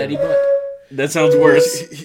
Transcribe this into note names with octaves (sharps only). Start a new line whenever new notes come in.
D#5
C#5
B4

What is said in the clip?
Daddy Butt. That sounds worse.